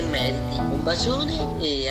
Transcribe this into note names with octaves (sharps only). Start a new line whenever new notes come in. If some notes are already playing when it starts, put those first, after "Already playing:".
Already playing: B2 B3 D4 B4
B2 B3 D4 B4
A2 E3 B3
A2 E3 B3
E2 E3 A3